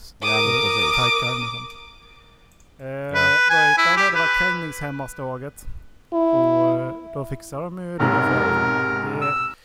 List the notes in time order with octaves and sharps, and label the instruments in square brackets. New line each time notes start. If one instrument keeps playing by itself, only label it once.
[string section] A#4 D#6 [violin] D6
[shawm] B4
G#5
E4
G4
B4
[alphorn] E4
[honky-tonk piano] B1 G#2 C3 [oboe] A#4
[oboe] E6